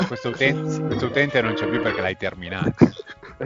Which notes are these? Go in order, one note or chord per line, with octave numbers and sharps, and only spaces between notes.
C5
D#3 C4
G2 A#3 B3 E4 C#6 A#6
D5
D#4 F4 A#4 C#5 D5
G4 A4 B4 A5 C#6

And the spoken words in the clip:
Questo utente, questo utente non c'è più perché l'hai terminato.